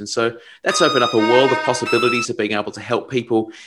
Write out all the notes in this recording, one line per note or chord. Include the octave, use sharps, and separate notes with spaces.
D#6
D#4
E6